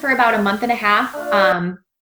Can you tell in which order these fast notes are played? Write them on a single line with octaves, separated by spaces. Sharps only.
D4 A3 F4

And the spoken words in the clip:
for about a month and a half. Um,